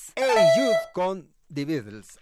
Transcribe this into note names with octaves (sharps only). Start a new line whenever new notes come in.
G5
A5
E5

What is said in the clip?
Hey Youth con The Beatles.